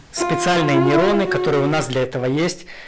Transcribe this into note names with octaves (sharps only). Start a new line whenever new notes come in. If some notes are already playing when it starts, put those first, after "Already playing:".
F4
F#4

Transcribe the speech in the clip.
Специальные нейроны, которые у нас для этого есть,